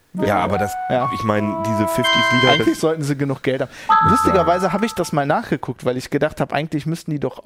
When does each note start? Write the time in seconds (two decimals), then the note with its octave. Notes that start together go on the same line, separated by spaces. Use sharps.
0.18 D#4
0.55 F#5
1.01 C#6
1.37 E4
2.04 C6 G6
3.89 A5 D#6 E6 G#6